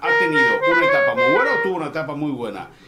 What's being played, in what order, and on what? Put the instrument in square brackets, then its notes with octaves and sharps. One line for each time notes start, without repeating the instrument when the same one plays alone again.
[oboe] A#4
A#4
C5
B4
C5
C#5
C5
B4
A#4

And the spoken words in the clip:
Ha tenido una etapa muy buena, o tuvo una etapa muy buena